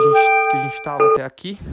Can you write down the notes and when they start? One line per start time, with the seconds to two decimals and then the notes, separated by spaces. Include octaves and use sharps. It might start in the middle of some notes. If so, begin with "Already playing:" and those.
Already playing: A4
0.14 G5
1.00 A4